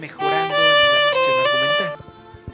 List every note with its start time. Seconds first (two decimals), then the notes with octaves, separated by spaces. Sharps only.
0.21 G4
0.52 D5
1.15 C5
1.45 D5